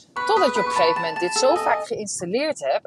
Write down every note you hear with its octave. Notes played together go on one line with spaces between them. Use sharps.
B4 C#6
B4 D#6
B4 B5
C#6
A5 B5
A5
A5
A4
G#5
D#5
G#5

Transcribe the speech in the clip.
Totdat je op een gegeven moment dit zo vaak geïnstalleerd hebt.